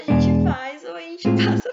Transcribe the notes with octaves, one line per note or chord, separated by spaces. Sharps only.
E2 B2 G#3 D4
A2 G#3 C4 F4